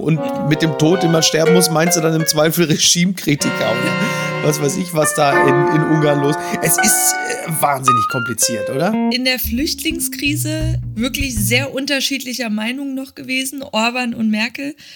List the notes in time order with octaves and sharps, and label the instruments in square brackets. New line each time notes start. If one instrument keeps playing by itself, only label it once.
[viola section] B3 [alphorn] C#4
[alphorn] C3 [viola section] A#4
[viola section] C5 F#5
[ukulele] A#4 E5 F#5
C5 F5
C#5
[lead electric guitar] D#3 D5 [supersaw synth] F#3 [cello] C5 [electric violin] A#5 F6
[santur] D5
F3 D4
F#5
[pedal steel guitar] D#6
F6
C5
A#3
[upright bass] D2
C#4
C4
B2
B1
A#1
F1
C#3
A#2